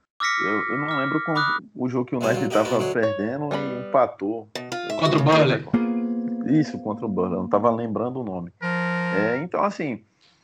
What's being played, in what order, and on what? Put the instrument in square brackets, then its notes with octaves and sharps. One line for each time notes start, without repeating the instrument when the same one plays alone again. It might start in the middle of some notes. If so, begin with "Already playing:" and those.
[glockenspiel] D6 E6 F6 A#6 B6 C#7
D6 F6
B5 D6 D#6 F#6
[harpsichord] C2 B2 G#3 C#4 C5 G#5
A#1 F#3 F4
A#3 G4 D#5 F#5
B2 A#3 B3 F4 F#4
D2 F#3 G#3 G#4 C#5
[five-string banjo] C#5
G3 B3 G#5 B5
[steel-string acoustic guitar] B2
F4
E5
F#4
C#3
A#3
[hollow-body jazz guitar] A#3 B3 F4 G#4 C5
[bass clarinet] F3 [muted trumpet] A#4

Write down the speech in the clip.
Eu, eu não lembro com o jogo que o United estava perdendo e empatou. Contra o Burnley. Isso, contra o Burnley. Eu não estava lembrando o nome. É, então, assim,